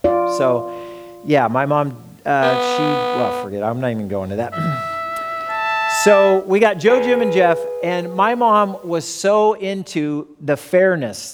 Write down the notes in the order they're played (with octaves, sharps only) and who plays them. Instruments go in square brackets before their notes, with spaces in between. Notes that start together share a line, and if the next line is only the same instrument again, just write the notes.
[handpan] F4 D5
[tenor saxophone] B3
[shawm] E5
[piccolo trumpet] A5
[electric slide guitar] G#4 B4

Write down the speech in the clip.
So, yeah, my mom, uh, she, well, forget, I'm not even going to that. so, we got Joe, Jim, and Jeff, and my mom was so into the fairness